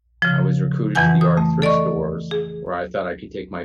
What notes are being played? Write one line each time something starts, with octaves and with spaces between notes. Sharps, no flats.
C#3 F3
F2 E3 B4 F#5 G#5 G6
D#6
A3
A4 D5 D#5 C#6
G#4